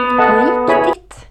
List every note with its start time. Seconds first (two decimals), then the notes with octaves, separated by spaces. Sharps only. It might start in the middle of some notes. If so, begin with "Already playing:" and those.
Already playing: B3
0.18 A4 D#5 F#5 A5
0.68 E4 G#4 C#5 G#5 B5